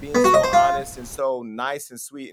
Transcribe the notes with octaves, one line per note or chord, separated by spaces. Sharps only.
B3
F#4
D#5
C5
F4